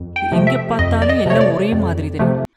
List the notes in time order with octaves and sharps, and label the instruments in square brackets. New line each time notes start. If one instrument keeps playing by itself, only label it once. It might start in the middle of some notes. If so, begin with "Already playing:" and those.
Already playing: [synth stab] F2
G5
C3 F3 A3
E5
F2 D#5
D5
D#5
C3 F3 A3 C#5
D5
F2
C3 F3 A3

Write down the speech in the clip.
எங்கே பார்த்தாலும் எல்லாம் ஒரே மாதிரி தெரியும்.